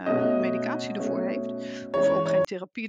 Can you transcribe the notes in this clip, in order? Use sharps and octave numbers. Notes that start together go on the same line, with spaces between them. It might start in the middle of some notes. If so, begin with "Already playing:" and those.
B2 A3 C#4 D#5
B2 A3 C#4
E3 G#3 C#4 C#5
C#5